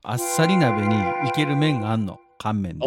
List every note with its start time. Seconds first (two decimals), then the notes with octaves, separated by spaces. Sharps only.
0.16 F4 B4 G5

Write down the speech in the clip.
あっさり鍋にいける麺があんの。乾麺で。